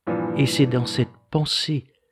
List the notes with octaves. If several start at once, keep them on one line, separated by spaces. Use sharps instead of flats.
G2 A#2 E3 F3